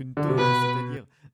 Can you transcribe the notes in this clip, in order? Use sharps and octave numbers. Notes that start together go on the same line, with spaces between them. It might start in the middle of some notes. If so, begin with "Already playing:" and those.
D3
C3
B2 B4